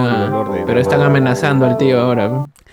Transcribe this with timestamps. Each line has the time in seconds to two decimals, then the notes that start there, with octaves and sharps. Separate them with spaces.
0.11 G4
0.30 C4
0.48 G2
0.67 G2
0.86 G2
1.04 A3
1.23 G2
1.42 G2
1.61 A3
1.79 G2
1.97 F#4
2.16 D4